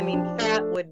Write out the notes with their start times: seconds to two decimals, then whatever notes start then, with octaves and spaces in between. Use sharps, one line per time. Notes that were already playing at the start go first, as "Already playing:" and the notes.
Already playing: F3 G4
0.13 D4
0.41 A3